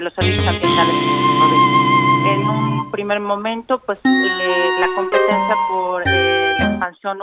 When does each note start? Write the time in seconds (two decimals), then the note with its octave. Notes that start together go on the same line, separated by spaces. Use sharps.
0.21 G2 G#3
0.38 F#2
0.64 C2 D3 F4 C6
4.05 C4 F#4 A#6
4.48 A#5
5.12 G4 G#4 C5 D#5 C6
5.31 G3 A#5
6.05 F#2 G4 G5 A6 A#6
6.59 E2 F#3 G#3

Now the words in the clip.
los servicios ambientales que estos proveen. En un primer momento, pues eh, la competencia por eh, la expansión